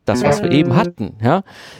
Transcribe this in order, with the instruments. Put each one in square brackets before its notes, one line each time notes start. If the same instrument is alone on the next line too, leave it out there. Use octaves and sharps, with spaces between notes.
[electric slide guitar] B2
G#3
A3
G#3
F3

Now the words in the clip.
Das, was ja. wir eben hatten, ja.